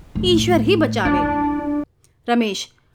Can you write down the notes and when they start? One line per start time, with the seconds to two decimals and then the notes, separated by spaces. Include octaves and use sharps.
0.15 A2 D#3
1.05 D4 E4